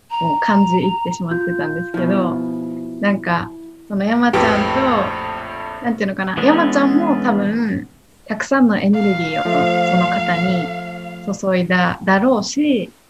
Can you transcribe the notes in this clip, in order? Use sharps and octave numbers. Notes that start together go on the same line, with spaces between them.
A#5
F4 G6
B2 F3 E4
A#1 F2 A2 G4 B4
E3 G#3 B3 C#4 D4
F5
F3 A3